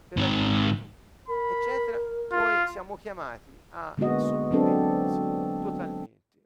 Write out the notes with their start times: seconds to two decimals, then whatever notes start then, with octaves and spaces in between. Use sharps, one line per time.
0.17 G#2 D#3
1.28 A#4 B5
2.32 F4
3.98 D3 G#3 A#3 B3 F#4 D#5
4.51 F#3 C4 D4 A4